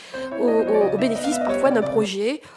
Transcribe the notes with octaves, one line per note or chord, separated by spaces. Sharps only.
C4 C5
E4 C#5
B3 D#5
C5
F#3 C#5
D5
C#3 D#5
D#4 E5
B3 D#5
F5
B3 E5
D#5
G3 C#5
C3 D5
C#3 D5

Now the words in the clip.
au, bénéfice parfois d'un projet